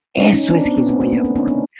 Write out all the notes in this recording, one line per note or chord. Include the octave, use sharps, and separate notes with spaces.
C#4 D#4
C#4 D#4
C4 D4
B3 C#4
B3 C#4
A#3 C4
A3 B3
A#3 C4
C4 D4
C#4 D#4
C4 D4